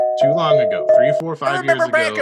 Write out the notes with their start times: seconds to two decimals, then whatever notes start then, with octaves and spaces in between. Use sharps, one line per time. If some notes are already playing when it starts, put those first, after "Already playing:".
Already playing: F#4 D#5 F#5
0.21 C5 E5
0.51 A4 D#5
0.79 F#4
0.89 D#5
0.94 E5